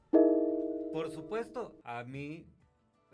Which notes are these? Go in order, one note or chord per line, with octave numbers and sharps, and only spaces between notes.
D#4 E4 G#4 A#4 D#5 E5